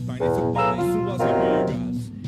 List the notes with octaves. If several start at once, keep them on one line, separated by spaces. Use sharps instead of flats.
E2
A2 G#4 B4 F5 A#5 E6
F4
C3 D#3 F#3 C4 F4 A#4